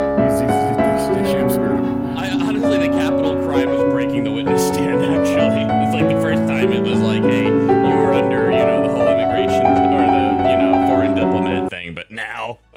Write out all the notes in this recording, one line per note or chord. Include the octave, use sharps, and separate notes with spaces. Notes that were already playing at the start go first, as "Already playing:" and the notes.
Already playing: C#2 D5
C#2 E5
C#2 F#5
C#2 E5
G3
C#5
B2
F#2
C#3
F#2
F#2 D5
F#2
C#5
F#2
C#3 B4
C#5
B4
C#3
C#3
F#3 A4
A4
C#3
B4
F#2
D5
D5
A2 E5
A2 F#5
E3 C#5
A2
G3
A2
C#3 B4
A4
C#3
G4
F#3
A4
C#5
C#3 B4
A4
F#3
E5
D5
C#3
D5
F#2 E5
F#5
E5
G3
F#5
E5
F#2 G5
F#5
F#2 F#5
G5
F#5
F#2
F#5
E5
F#2
G5
F#5
G2 E5
F#3
F#3